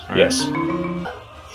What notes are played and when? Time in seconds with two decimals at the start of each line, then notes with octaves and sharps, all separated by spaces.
0.09 B3
0.20 C4
0.24 B3
0.39 D3 D4
0.54 E3 E4
0.69 F3 F4
0.84 F3 F4